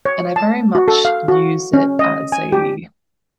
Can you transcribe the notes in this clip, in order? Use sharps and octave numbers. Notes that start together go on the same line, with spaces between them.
C#5
A5
F#4
A4
F5
F#4
C#4
D#5
G#5
G4